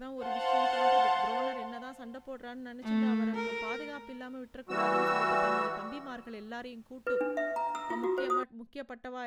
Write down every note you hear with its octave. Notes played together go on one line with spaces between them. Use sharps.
C5 F5 F#5 A5 C6
A3
A#4
E3 G3 F#4 E6
B4
D4
E5
A#5
E6
F4
F#4
C5
D#6